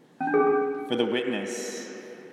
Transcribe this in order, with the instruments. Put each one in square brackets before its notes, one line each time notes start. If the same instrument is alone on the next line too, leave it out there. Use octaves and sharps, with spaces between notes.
[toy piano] C#4
D4
G#4
C#4
G#4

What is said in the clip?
for the witness